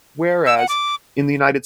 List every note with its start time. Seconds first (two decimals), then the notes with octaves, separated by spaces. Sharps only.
0.46 E6
0.58 F#5
0.69 D6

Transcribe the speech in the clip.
Whereas in the United